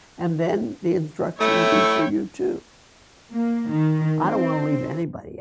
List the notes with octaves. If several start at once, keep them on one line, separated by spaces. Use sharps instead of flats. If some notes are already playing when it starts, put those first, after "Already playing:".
A3 E4 C#5 E5 G5
A#3
D#3
C4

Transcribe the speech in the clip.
And then the instruction will be for you too. I don't want to leave anybody